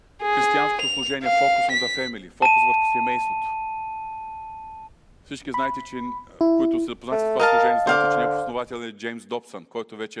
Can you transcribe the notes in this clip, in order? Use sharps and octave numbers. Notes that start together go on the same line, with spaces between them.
G#4
F7
F5
B6
A5 D#7
B5
E4
A3
A#4 D#5 F5 A5
D3 C5 F5 D6